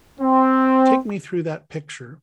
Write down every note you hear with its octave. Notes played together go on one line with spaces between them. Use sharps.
C4